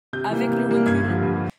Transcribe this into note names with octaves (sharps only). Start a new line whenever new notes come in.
C3 G6
E3 G3 A#3
C3
E3 G3 A#3
G2 G#6
D3 F3
G2